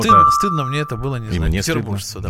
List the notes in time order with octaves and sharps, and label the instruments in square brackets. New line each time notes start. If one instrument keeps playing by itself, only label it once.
[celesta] D6 E6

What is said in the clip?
Стыдно, стыдно мне это было не И знать. мне Петербуржцу, стыдно.